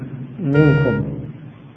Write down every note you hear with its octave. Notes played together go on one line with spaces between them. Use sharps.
C#2 A#4